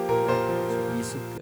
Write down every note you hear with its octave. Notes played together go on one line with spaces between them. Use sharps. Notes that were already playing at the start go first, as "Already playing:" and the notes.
Already playing: F3 A#3 G4
A#2 A#4
A#2 C5
F3
A#3
A#2
A#2